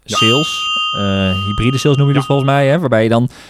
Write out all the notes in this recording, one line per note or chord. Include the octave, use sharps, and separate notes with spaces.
D#6 F7 G7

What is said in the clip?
sales. Eh, hybride sales noem je Ja. dat volgens mij, hè, waarbij je dan...